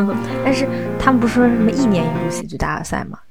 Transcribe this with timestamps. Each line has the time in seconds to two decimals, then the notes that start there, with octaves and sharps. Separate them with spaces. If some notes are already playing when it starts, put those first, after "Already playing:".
Already playing: G3
0.11 A#2
0.30 C4
0.49 F3
0.67 A#2
0.85 G#3
1.04 A#2
1.22 A#1
1.42 F3
1.60 F3
1.78 C3
1.97 A#3
2.15 F3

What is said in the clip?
但是他们不是说什么一年一度喜剧大赛吗？